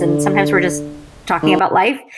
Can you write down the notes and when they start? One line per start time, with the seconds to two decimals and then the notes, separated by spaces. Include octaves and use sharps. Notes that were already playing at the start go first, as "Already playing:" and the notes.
Already playing: D3
1.43 D#3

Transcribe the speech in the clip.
And sometimes we're just talking about life.